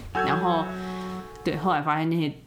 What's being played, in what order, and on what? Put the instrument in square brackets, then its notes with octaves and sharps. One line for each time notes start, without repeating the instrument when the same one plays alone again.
[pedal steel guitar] F#3 [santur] F#4 A4 E6 [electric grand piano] G#5 G6 G#6